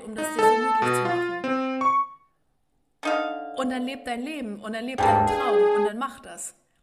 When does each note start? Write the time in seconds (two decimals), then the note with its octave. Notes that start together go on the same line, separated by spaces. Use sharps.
0.18 D#4
0.39 A4
0.82 B2
1.05 F4
1.44 C4
1.81 C#6
3.03 D3 D#4 F5
4.98 D#2 G#2 E3 G3 A#3 D4 G5 A5
5.26 G#4